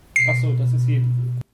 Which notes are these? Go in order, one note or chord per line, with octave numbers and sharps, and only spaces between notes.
B2 C7